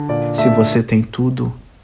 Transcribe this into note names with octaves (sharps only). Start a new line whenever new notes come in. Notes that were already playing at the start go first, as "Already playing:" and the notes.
Already playing: D3
A#2 D5
A3 E5